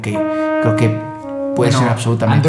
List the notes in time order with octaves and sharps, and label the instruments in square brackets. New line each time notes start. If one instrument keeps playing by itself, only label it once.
[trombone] D#4
C#4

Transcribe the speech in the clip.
que, creo que puede Bueno, ser absolutamente.